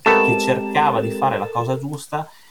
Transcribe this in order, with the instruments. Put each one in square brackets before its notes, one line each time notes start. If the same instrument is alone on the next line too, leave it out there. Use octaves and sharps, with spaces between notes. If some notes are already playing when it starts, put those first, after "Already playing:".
[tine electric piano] G#3 C4 G4 [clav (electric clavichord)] A3 B3 [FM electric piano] A4 A#4 [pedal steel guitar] A5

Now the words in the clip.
che cercava di fare la cosa giusta,